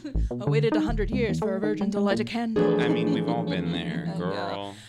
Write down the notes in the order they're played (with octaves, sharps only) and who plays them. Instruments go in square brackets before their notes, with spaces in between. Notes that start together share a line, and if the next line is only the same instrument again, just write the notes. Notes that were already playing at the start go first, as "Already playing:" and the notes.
[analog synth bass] A1
B2
D3
D#4
D#1
C#2
E2
A3
D#3
G3
G#3
A#2
[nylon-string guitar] E3 F3 A3 C4 D4 G#4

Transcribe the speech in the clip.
I waited a hundred years for a virgin to light a candle. I mean, we've all been there, girl.